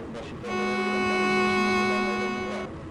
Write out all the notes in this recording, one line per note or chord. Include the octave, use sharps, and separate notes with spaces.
G#3 F#4